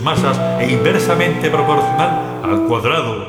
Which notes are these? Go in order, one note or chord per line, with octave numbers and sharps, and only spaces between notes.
B2 F#3
E5
A4
G5
E4